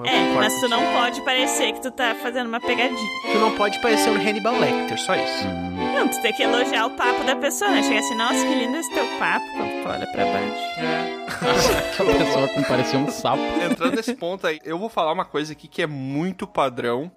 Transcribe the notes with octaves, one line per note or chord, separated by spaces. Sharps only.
C4 E4 G4 B5
A3 C4 F4
A#3 D4 F4 G#4
D4 G4
C4 F4 A4 B5
C6
A#3 C#4 F4 C#6
G5
D4 G4
B3 E4 A4 G5
C4 E4 G4
B3 D4 F#4 A4 G5
C#4 E4 G4
B3 E4 G4
C#4 F4 G#4 B5
C4 E4 A4
C#4 E4 G4 A#5
A5
C#4 F4 G#4
F#5
B3 D4 F4 G#4 F5
B3 E4 G4
B3 D4 F4 E5
C#4 F4 A4
A#3 D#4 G#4
A#3 D4 F4 G#4 D5